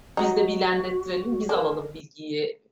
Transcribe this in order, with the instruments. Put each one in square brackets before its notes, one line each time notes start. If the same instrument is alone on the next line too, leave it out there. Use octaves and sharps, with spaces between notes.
[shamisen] F#3 D#4 [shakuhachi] F#4
[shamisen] D3 G#3 D4 [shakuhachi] A#4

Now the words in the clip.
Biz de bir lendettirelim, biz alalım bilgiyi.